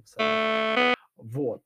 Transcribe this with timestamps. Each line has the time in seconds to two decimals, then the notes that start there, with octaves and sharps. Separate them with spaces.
0.19 A3
0.76 B3